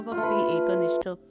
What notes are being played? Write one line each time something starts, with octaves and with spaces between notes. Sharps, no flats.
F4
A3
B4